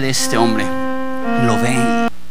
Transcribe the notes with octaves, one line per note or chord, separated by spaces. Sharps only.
C4
A#3
A#3